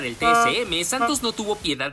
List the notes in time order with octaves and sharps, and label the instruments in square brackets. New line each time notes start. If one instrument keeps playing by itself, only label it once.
[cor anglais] A#3
A#3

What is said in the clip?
del TSM, Santos no tuvo piedad